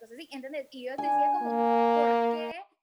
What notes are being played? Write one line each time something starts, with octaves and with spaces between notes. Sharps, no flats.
D4 G#5
A#3